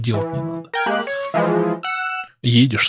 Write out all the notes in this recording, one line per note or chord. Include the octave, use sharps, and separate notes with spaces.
E3
A#4 G5 G#6
G#3 A#3 G4 F#6
C#5
E3 F3 G#3
F#5 E6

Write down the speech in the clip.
делать не надо. Едешь,